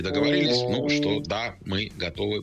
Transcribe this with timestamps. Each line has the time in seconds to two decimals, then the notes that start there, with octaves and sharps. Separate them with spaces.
0.09 D3
0.44 B2
0.79 D3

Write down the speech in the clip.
договорились, ну, что да, мы готовы